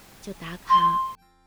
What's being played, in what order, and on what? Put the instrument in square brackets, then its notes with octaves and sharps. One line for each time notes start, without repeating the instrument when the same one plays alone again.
[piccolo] C6